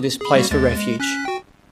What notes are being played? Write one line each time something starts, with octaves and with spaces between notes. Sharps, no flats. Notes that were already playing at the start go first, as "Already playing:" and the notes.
G#4 B5
G3 A#3 F#4
D#2 G#3 A6
G#3
C#4 F#6 B6
F#4 G5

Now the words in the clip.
this place for refuge.